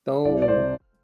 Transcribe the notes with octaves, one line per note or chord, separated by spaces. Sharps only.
C2 D5
D5
C5
C3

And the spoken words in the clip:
Então,